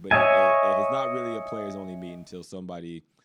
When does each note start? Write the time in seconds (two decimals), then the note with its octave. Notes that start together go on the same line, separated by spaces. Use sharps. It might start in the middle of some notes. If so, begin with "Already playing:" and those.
0.11 C#5 D#5 E5 G#5